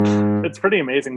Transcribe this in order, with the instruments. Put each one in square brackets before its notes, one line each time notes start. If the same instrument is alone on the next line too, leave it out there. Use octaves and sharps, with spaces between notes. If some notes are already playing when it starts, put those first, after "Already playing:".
Already playing: [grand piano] G#2 G#3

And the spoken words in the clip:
It's pretty amazing.